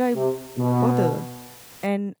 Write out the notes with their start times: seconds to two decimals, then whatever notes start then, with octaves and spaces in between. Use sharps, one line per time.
0.15 C3
0.58 B2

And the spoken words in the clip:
I bother? And